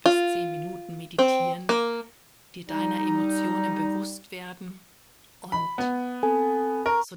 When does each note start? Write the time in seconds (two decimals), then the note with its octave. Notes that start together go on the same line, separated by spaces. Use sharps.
0.06 F4
1.19 C4
1.69 A#3
2.68 G3 D#4
5.52 B5
5.78 B3
6.23 C4 A4 G#5
6.86 A#4 C#6